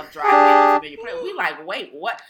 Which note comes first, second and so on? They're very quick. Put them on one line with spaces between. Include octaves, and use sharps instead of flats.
G#4 G4 D4